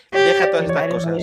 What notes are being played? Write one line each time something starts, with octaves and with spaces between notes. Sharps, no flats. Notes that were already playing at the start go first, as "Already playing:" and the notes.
G4 C#5
D5
C#5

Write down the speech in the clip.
Deja todas estas no cosas.